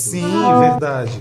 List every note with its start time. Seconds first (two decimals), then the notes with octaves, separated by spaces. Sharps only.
0.20 D4
0.30 E4
0.41 B3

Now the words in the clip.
Sim, verdade.